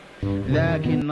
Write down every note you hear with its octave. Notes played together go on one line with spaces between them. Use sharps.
G2
F#2 C3
D#3
A#2 B3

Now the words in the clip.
لكن